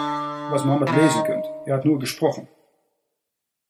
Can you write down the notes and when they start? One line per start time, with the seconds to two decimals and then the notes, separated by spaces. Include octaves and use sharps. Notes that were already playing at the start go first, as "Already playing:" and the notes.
Already playing: D3
0.87 E3
0.92 D#3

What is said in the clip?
was Mohammed lesen könnte. Er hat nur gesprochen.